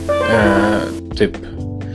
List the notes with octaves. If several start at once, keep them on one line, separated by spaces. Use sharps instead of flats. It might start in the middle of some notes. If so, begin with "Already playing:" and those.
D5
C5
A#4
E4
E4